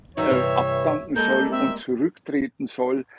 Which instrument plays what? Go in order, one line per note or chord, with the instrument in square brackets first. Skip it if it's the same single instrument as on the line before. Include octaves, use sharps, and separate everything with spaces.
[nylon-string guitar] G2 D#3 F#3 [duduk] C#5 [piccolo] E5
[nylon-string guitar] G2 C3 E3
[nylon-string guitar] G3 G#3 A#3 [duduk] A4 [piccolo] G6
[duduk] C4 [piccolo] E5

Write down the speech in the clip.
äh, abdanken soll und zurücktreten soll.